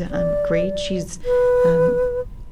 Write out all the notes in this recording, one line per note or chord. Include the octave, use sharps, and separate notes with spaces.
D5
B4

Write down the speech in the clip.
um, great. She's um,